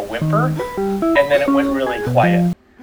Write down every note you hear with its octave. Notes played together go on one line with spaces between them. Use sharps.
D#3
B4
G3
E4
B5
C#7
C#4
G#4
B2
F3